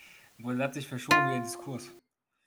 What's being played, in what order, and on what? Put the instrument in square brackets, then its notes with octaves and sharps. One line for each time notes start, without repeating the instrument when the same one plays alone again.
[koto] F4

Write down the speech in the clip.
Wohl hat sich verschoben wie der Diskurs.